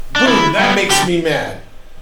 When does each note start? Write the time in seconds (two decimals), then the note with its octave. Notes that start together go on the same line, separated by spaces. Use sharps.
0.16 D4
0.27 D3 E4
0.59 G3 B3
0.90 D3 G4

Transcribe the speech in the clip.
boom, that makes me mad.